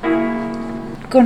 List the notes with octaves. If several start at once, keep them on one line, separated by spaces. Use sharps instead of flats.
A#3 E4 F#4 G#4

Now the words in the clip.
Con